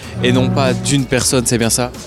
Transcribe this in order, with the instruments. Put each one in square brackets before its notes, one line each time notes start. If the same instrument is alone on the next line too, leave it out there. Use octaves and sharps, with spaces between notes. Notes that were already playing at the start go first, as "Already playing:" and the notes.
[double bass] A#2 F#3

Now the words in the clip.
et non pas d'une personne, c'est bien ça?